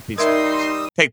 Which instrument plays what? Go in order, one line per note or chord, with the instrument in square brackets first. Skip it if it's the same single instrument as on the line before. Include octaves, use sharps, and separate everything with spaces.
[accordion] G3 D#6 E6 [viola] D#4 [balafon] A#4 E5 [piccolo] C6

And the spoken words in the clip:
piece of advice. Take